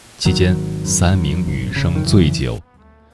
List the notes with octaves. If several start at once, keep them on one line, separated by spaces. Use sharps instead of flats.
G#1 D#3 F#3
G#1
F#2
F#2
G#1
C#3
D#3
F#2 E3